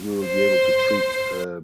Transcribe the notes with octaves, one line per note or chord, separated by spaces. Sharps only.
C5